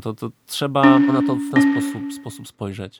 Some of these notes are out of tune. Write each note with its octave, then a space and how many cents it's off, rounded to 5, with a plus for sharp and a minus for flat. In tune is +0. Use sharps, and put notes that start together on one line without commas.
C#4 +40
C#4 +20